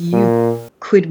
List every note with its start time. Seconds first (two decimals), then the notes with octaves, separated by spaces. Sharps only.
0.13 A#2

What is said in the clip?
you could